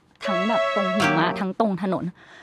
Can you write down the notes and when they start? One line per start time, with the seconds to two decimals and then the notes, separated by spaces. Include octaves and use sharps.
0.23 C#5 E5
1.00 F#3 A#3 G4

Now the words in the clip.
ทั้งแบบตรงหิมะทั้งตรงถนน